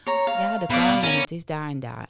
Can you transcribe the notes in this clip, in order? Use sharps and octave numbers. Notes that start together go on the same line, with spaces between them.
C#5 A#5
F5
B2 D5 F5 B5
C#4 A#4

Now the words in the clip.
Ja, dat kan en het is daar en daar.